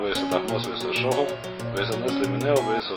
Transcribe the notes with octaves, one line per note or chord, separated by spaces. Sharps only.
C#4
F#3
A#2
A#2
F#3
A#2
F#3 C#5 E5
A#2
F#3
A#2
A#2
F#3
C#4
B2
B2
B2 E5 G#5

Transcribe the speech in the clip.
веса тахмос веса шохов, веса нес леминео, веса